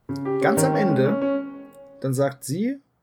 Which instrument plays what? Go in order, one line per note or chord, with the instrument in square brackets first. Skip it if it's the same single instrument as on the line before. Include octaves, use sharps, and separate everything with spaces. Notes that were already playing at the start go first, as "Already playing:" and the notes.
[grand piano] C#3
G4
C#4
D#3
C#4
G#3
C#4
C#4